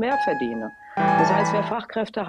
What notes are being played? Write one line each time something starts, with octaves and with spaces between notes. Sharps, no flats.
G#5
A2 E3 G3 G5
G#5
A5
A#5
B5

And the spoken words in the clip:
mehr verdiene. Das heißt, wer Fachkräfte